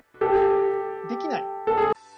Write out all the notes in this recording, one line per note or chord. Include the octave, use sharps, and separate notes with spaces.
G4 A4
A4
G#4